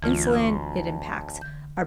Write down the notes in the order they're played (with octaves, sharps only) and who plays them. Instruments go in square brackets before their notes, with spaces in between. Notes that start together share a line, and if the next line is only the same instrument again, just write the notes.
[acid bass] D2 [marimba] E3 A3 F4
[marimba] D3 G6